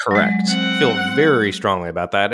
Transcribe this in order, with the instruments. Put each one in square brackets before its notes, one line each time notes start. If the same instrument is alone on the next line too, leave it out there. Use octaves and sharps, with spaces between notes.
[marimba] F#3 G#3
[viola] C4 F#5